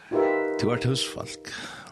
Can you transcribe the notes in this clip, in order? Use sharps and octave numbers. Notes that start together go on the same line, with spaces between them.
D#4 F4 G4 A#4 B4 E5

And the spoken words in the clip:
du er et husfalk,